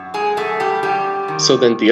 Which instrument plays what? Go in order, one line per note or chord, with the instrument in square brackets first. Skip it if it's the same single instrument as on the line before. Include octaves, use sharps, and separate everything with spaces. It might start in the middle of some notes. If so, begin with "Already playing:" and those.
Already playing: [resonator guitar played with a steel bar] F#2
G#3 G#4
F#2 A3 A4
G3 G4
F#2 G3 G4
D#3